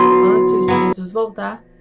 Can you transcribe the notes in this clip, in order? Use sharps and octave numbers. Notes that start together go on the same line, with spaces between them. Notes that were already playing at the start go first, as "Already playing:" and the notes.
Already playing: F#3 B3 E4 C6
F#3 B3 E4